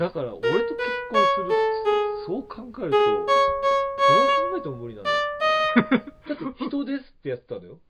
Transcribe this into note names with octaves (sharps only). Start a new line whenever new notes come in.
A#4
B4
C#5
A4
G#4
G#4
C#5
C#5
C#5
D5
D#5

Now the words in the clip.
だから俺と結婚するって、そう考えると、どう考えても無理なのよ。だって人ですってやつなのよ。